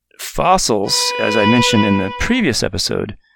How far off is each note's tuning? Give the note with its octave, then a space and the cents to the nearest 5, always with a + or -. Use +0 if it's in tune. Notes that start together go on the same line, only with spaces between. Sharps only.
B4 -10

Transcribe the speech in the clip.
fossils, as I mentioned in the previous episode,